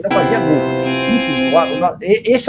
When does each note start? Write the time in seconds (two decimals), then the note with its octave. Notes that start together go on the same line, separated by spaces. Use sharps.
0.10 C3 B3 E4 F4 C5 G5
0.83 C4 G#5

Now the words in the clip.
não fazia gol. Enfim, esse